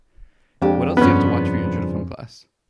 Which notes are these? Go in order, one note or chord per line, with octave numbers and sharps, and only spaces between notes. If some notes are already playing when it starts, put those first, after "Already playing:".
F2 G#3 D4 G4
G2 C#3 F3 B3 C#4